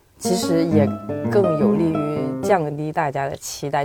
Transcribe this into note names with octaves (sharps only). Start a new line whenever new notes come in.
A#3
C#4
G#2
E5
D3
A#2
D#5
G#3
E2
E5
C3
G3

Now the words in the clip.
其实也更有利于降低大家的期待。